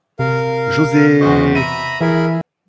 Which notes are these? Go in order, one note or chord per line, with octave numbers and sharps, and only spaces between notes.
C3 A#4 F5
E2 F#4 C5 D#5 C#6
E5 A#5 B5 D#7
E3 E4 G#4 A#4 B5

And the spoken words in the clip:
José.